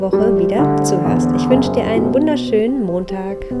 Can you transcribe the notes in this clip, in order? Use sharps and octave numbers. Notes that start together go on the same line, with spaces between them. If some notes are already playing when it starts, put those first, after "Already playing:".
G3
D3
E2
F#1
B2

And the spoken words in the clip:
Woche wieder zuhörst. Ich wünsche dir einen wunderschönen Montag.